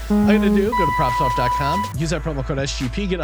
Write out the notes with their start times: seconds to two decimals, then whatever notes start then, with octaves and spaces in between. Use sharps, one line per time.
0.10 G#3
0.72 B5